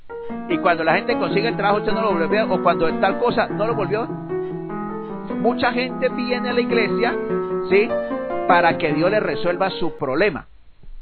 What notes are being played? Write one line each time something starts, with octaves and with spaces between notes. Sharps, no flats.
A#4
A#3
D#4
B4
A#3
C#4
E3
E3
A3
G3
G3
B3
F#3
F#3
A#3
D4
C3
E3
C#3
C#3
E3
F#4
E3
G#3
A4
G3
B3
E4
F3
G#3
G#3
G#3
B3
F#3
F#3
A3
F#3
F#3
A#3
D5
C4
F4
C4
C3
D#3
A3
A3
C#4
A#4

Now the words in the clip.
Y cuando la gente consigue el trabajo, usted no lo volvió o cuando tal cosa no lo volvió. Mucha gente viene a la iglesia, ¿sí? Para que Dios le resuelva su problema.